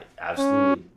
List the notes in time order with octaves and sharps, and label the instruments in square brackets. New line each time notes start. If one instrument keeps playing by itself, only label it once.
[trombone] C#4